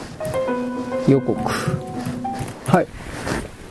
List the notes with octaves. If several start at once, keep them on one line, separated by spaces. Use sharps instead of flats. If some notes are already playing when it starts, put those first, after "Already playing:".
D#5
C5
B3 B4
B3
C5
B3
A1 F#5
F#3
B3
G5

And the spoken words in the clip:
予告。はい。